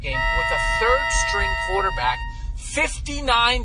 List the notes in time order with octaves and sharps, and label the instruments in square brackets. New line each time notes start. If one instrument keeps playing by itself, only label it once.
[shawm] E5 [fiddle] A#5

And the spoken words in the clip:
game with a third string quarterback, 59